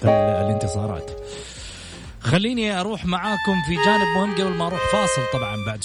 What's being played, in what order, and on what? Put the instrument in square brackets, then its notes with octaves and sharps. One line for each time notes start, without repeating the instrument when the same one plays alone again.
[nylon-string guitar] G#4 C#5 D#5 G5
[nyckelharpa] A5
G#4 A#5
G4 G#4
C5 D#5
D6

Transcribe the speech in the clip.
الانتصارات. خليني أروح معاكم في جانب مهم قبل ما أروح فاصل طبعا بعد